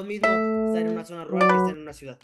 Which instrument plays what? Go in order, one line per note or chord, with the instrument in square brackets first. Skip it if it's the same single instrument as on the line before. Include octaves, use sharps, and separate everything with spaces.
[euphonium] A3 [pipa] E5
[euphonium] F#3
[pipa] D5
B4